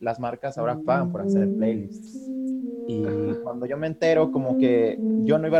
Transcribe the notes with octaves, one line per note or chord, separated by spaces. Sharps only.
D#3
F3
G3
A3
C4
A#3
C4
C4
A#3
A3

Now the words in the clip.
las marcas ahora pagan por hacer playlists. Y cuando yo me entero como que yo no iba